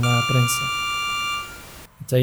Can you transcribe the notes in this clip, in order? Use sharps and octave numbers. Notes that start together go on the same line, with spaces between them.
D6 F6